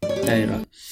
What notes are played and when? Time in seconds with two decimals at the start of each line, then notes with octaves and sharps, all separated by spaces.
0.02 D5
0.09 C#5
0.16 G4
0.23 C#4
0.30 A3